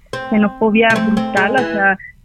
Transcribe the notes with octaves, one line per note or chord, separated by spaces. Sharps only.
C4
A3
C4
C4
G#3
E3